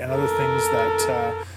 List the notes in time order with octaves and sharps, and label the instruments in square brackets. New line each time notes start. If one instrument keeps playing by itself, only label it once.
[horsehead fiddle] A4 A#4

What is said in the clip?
and other things that uh,